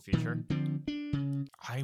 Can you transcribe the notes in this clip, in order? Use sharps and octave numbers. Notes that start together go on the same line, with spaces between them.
A#2 D#3 F3
D3 F3 C4
D4
C#3